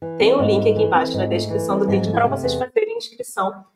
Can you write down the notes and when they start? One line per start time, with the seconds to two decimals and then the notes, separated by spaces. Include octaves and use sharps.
0.02 E3
0.21 C4
0.39 G#2
0.58 A3
0.76 E3
0.95 C4
1.14 G#2
1.32 A3
1.50 E3
1.69 C4
1.88 G#2
2.06 A3
2.25 C3
2.43 E2